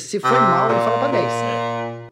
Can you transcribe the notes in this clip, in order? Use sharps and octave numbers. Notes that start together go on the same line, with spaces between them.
C3
A#2
A#2